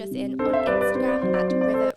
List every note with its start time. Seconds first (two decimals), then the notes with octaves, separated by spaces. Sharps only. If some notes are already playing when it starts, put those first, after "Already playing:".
Already playing: G3
0.11 C3
0.39 D4 A4 C5
0.53 C5 E5
0.67 G3 B4 D5
0.81 B4 D5
0.95 C4 C5
1.08 D5
1.22 F#3 C5
1.34 D5
1.48 C4 C5
1.61 D5
1.74 A4 C5